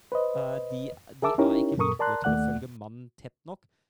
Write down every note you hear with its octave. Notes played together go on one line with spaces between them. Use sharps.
B4 C5 D#5
G#4 A#4 E5 A5 D6 E6
C#4 D#4 E4 G4 A#4 C#5
F#2 A#2 A4 A#4 C#6 D#6
A#4 D5 A5 A#5 C6 F#6
D#2 A3 D5 F#5 F#6